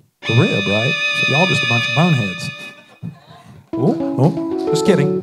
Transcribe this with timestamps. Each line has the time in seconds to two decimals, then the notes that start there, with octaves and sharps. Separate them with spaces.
0.23 D5 D#6
3.73 E4
4.00 C#4
4.37 E4
4.51 F#4
4.67 A4
4.86 F#3
5.05 D3